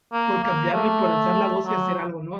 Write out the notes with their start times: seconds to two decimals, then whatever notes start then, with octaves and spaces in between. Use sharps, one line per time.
0.13 A#3
0.44 A#3
0.74 A3
1.66 F#3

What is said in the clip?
por cambiarlo y por alzar la voz y hacer algo, ¿no?